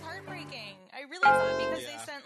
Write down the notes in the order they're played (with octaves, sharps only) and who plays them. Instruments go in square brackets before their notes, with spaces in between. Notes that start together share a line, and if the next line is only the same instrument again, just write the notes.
[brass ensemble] F#1 A3 C5 [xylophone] G#5 F6